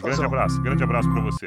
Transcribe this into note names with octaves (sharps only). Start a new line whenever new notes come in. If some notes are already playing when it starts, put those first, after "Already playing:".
C2 C3 E3 C6
C2 C3 E3 D6
C2 C3 E3 D6
C2 C3 E3 C6
C6